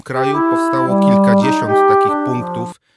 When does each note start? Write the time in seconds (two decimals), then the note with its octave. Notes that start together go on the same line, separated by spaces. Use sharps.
0.12 G4
0.34 E4
0.87 G3
1.42 D#4
1.67 G4
2.08 D4
2.34 F3